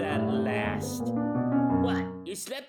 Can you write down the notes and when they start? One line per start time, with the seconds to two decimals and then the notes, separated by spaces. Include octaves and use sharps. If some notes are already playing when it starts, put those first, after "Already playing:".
Already playing: G2
0.10 A2
0.28 A2
0.47 G#3
0.63 G1
0.82 B3
1.00 A#2
1.16 D4
1.35 B2
1.52 C#4
1.70 F#2